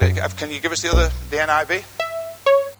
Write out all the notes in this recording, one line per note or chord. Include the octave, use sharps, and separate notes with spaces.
F#2
B1
E5
C#5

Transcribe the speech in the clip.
Uh, can you give us the other, the NIV?